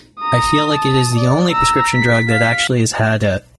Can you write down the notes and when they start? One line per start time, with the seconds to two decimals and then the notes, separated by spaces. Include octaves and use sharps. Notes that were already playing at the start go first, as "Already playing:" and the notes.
0.20 A#5 D#6
0.73 A5 D#6
1.15 D5
1.52 A#5 E6
1.94 B6
2.29 F5 B6